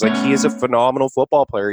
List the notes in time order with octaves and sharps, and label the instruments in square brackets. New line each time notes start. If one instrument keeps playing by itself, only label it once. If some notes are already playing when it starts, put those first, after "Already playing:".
[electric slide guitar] A3
C#5
B3
C#4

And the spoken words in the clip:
Like he is a phenomenal football player.